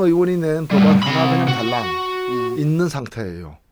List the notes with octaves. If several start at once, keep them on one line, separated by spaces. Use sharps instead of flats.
A2 G3
C3 B5
F#4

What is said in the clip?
의원이 낸 법안 하나 그냥 달랑 음. 있는 상태예요.